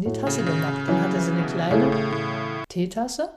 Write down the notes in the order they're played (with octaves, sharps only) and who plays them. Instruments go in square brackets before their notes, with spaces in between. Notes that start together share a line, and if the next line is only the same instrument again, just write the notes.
[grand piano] A2 A3 F#4
[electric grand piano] C#3
C#3
C#3
[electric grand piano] E3 [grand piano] F#3 C#4 E4
[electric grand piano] E3
B2
C#3
[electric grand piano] A2 [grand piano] C#3 A3 E4
[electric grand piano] A2
A2